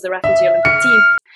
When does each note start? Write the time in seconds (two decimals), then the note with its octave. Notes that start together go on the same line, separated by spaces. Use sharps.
0.24 E5
0.65 F6 C#7